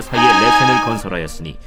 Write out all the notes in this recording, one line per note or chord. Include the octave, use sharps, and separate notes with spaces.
D#4 G#5